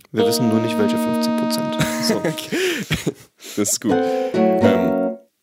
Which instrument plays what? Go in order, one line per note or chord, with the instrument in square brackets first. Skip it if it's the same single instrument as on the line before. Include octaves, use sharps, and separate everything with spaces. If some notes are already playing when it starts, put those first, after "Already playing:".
[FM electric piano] A#3 [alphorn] D#4
[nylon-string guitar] B3 C4 A4 C5 F#5
F#3 A3 E4 F#4
F#3 A#3 C#4 B4 E5